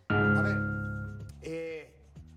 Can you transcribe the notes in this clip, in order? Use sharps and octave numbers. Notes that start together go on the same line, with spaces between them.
C#2 G#2 F6